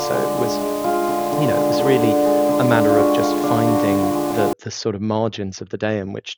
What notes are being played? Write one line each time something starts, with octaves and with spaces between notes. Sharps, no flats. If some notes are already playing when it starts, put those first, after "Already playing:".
Already playing: D3 D4 F4
G#3
G#3
G#3
G#3 F4
D3
D3
G#3
D3
D3
G#3
D3
D3
F4
G#3 F#4
D3 F4
D3 D4
D3 F#4
D3
F4
G#3
D4
G#3 F4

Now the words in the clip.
So it was, you know, it was really a matter of just finding the the sort of margins of the day in which